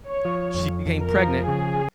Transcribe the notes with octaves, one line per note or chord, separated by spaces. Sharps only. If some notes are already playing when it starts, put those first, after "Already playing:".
C#5
F3
F2
F2
A#4
F3
C#3 G#4